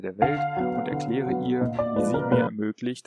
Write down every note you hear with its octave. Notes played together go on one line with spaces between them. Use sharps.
D3 F5
F#3 B3
D3
F#3 B3
A#2 D#5
D5
F3 G#3 B4
A#4
A#2 B4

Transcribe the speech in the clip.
der Welt und erkläre ihr, wie sie mir ermöglicht,